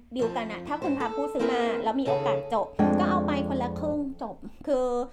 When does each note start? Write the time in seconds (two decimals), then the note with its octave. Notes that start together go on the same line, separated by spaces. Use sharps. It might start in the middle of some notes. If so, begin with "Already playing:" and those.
0.19 F2 F3
0.67 E4
0.82 G2 A#2 C5
1.00 A4
1.39 A#3 C4 E4 G#4 A#4 B4
2.06 D#2 C#3 G#4 A4
2.79 F2 G#3 D4 G5